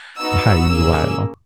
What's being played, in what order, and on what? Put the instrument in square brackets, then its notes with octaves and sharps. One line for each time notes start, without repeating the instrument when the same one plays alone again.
[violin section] B3 D#4 F#4 E6
A#3 C#4 G#4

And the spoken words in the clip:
太意外了